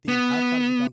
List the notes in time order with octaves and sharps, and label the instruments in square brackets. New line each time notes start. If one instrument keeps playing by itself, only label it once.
[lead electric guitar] B3